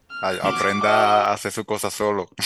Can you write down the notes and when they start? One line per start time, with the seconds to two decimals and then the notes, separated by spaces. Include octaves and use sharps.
0.11 F6
0.43 F#4 D6
0.84 F#4 D#5